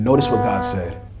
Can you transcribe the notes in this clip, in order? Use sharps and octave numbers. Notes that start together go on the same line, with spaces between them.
B3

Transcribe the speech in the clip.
notice what God said.